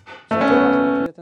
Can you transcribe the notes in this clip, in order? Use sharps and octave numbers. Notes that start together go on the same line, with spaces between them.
A3
C#4
B3